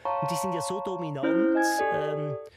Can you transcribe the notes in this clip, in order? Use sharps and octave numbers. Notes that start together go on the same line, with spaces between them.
C#5 F5 A5 A#5 C6 C#6
C#4 E4 C5 F6 G6
D#5 G#5 G#6
G4 A4 D5